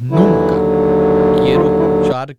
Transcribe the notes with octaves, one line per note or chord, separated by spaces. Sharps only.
D#2 D3 E3 F#3 E4
F3 F4
E3 E4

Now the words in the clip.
nunca quiero escuchar